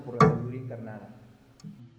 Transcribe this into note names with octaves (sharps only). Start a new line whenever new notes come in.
A#1 E2 D3 D#3 F#3 A3